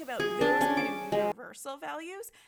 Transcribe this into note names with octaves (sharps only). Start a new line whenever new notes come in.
G#4
D4
C#4
D6
G#3